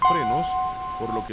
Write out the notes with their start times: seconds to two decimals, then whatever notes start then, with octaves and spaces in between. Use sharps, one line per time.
0.02 F#5 C6